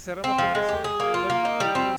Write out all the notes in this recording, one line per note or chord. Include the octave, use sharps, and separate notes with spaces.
C4
F3
G#3
G4
G#4
A#3
F4
A#3
D#4
G3
C4